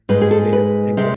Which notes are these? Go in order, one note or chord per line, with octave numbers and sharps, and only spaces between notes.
G#2 G#3 B4
G#4
A4
B4
C3 G#3